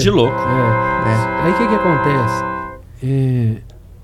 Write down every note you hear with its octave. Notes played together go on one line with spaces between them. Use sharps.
C3 F#3 E4 B4 C5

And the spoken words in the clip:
de louco. É. né? Aí o que que acontece? É,